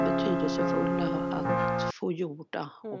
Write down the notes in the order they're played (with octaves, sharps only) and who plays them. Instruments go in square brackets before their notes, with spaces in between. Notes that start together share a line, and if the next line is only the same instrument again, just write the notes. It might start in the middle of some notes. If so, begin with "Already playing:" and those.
Already playing: [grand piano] C#3 F3 E5
C#3 F3
A#2 F3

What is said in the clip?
betydelsefulla att få gjorda Mm.